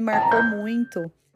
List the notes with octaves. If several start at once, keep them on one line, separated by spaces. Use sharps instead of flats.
A5
A#5
G6